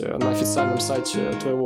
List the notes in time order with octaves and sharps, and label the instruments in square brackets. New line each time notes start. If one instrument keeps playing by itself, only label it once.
[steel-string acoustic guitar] G#2 [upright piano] D#4
[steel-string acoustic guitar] G#2
[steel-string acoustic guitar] G#2 [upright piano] F4
[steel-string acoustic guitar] D#3
D#3
G#3
D#3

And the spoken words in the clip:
на официальном сайте твоего